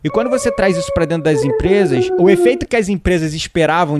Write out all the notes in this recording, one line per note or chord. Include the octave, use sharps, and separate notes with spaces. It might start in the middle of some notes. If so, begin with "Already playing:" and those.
C#5
D5
C#5
A4
B4
A4
F#4
F4
F#4
F4